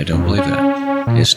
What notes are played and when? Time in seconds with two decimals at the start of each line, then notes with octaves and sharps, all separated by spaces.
0.13 F2
0.38 C#4
1.07 A#2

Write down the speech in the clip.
I don't believe that. It's